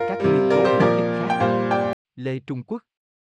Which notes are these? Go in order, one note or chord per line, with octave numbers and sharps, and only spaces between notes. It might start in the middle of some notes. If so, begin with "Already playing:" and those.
Already playing: F4 A#4
C3 G3
A#4 D5
G4 C5
A#2 F3 A#4 D5
G5
A#2 G3 C5 F5
D5 G5